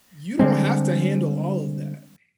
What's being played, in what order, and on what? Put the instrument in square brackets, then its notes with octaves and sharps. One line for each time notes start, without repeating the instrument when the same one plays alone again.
[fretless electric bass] D3 G3 G#3 C4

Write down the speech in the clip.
You don't have to handle all of that,